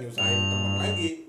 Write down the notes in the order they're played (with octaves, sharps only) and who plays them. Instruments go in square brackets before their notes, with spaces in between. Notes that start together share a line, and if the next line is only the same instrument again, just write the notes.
[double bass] G2 [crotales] F7